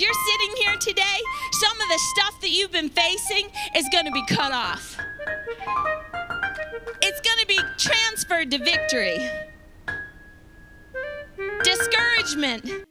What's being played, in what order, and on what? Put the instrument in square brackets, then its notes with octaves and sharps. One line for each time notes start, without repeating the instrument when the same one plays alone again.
[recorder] C6 [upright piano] D#6
[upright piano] F6
[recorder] C6
D6
C6
D6
C6
A#5
G5
G#5
G5
[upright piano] D6
D#6
F6
G6
G#6
[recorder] D5
[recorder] D#5 [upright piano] G#6
[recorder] A#4
G5
[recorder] G#5 [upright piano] C6
[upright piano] D6
[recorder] D#5 [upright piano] D#6
[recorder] F5 [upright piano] F6
[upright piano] F6
[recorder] G5 [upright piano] G6
[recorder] D#5
A#4
A#4
D5
[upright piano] G6
G#6
[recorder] D5
[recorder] D#5 [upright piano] A#6
[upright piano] G#6
[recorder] C5
D5
G4
G#4
[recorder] A#4 [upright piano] G6
[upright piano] G6
G#6
F6
[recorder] G4